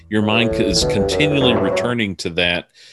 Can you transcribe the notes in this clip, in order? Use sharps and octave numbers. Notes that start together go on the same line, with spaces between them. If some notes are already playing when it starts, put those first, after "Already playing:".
Already playing: E2
A2
G2
A2
E2
A2 E3
B2 D3
E2 G2
F#2
G2
A2
F#2 B2
C3
A2 E3
F#3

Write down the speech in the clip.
Your mind is continually returning to that